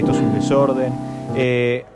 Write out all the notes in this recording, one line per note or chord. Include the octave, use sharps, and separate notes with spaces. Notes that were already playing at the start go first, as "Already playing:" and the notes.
C3 E3 G3 A#3 D4
A#2